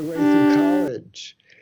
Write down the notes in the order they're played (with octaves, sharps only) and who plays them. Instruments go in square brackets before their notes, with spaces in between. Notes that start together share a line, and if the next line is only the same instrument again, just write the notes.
[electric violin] D4 G4